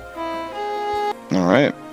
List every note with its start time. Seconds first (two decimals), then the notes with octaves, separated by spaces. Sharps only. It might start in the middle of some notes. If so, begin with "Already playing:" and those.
0.16 E4
0.53 G#4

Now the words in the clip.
All right.